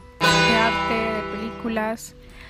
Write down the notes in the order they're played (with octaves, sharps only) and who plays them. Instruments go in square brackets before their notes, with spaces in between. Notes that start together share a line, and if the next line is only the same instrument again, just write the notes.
[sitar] E3 G3 B4